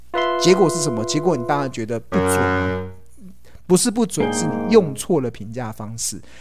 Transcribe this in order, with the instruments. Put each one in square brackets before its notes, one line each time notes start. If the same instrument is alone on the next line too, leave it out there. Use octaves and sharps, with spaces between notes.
[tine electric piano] F4 B4 E5 C6
[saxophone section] F#2
[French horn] G#2 [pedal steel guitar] A#3 G5 [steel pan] D4 G#4